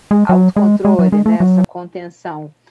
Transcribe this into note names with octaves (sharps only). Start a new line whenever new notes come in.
G#3
F#3
G#3
G#3
F#3
G#3
A3
F#3